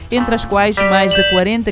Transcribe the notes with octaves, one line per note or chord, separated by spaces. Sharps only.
A#2 A3
G3 G4 D5 B6
G6 E7 F#7